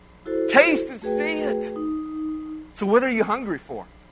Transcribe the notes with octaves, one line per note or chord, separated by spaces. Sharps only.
E4 F#4 A4 C5
A3 F#4 G#4 B4 G5
D#4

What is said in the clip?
Taste and see it. So, what are you hungry for?